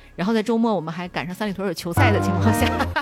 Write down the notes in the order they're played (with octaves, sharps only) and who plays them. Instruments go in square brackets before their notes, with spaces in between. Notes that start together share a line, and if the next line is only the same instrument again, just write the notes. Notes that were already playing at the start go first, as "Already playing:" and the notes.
[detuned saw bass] G2 [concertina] E4 F#5
[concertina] F4
A#3 D#4 D#5
[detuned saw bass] F2